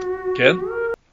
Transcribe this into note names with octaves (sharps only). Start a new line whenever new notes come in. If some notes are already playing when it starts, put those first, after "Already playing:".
Already playing: F#4
A#4